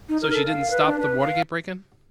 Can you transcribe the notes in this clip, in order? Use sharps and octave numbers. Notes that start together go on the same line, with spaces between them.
D#4
A#4
A4
F5
B4
D4
B4
F5